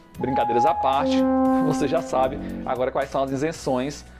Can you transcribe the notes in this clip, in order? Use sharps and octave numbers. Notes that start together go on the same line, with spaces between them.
G#5
C4
F#1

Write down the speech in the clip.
brincadeiras à parte, você já sabe agora quais são as isenções